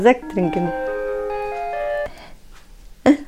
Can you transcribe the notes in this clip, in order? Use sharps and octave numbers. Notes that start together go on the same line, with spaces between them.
D#4
G5
C5
G#4
G#4
G#5
F5
D5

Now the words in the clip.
Sekt trinken.